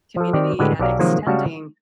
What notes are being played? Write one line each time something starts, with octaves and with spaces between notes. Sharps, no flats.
F3 A4
D#3 C4 G4 D5
A2 D3 G#3 F#4 G4 B4
B1 F#3 G4 D5 F5 A#5
C3 D#3 F3 F#3 G#3 A#3
C#3 G3 G#3 F#4 F5 A5